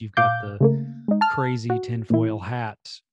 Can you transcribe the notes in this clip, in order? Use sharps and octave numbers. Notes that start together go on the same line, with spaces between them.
A#2 F5 D6 G6
C#3 A3 A#3
G#3 D#4
A5 F6
F#4
A#2 E3 E4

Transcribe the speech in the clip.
You've got the crazy tinfoil hat